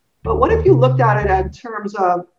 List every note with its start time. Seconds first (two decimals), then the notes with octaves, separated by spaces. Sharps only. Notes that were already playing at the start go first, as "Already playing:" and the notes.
0.25 D1
0.49 D#2
0.67 C3
1.22 C#2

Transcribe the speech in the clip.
But what if you looked at it in terms of,